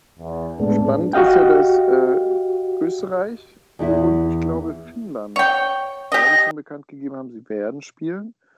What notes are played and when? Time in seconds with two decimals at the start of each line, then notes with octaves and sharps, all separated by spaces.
0.19 E2
0.59 A2 G#3 B3 D4
1.13 F#4 G4 D#5 F5 G5
3.79 E2 B3 E4
5.36 C#5 G5
6.12 G4 D#5 A#6